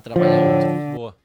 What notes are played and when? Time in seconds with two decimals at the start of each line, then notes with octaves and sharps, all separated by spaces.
0.16 A2 D3 F3